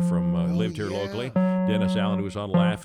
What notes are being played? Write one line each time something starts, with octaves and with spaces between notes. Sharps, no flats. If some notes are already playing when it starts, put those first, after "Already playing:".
Already playing: F3
F#3
F3